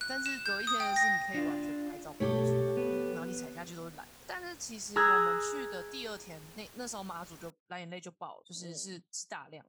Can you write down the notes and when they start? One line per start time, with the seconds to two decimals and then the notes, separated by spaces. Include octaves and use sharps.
0.01 F#6
0.26 E7
0.46 G6
0.67 D#6
0.80 G5
0.96 A#6
1.34 D4 F4
2.20 B1 A3 G4 A4 C#5
2.77 B3
4.96 G#4 A#5 E6 F#6 G#6